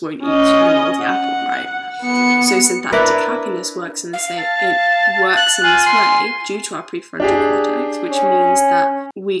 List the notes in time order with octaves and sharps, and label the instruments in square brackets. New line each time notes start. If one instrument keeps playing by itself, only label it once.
[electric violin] C#4 D#5
F#5
B3 C#7
[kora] D4 E4 A#4 B4
[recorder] F5
[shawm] A5
[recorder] F#6
[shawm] F4 [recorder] G#5
[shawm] C6
[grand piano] D4 G4 G#4
[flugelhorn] C#4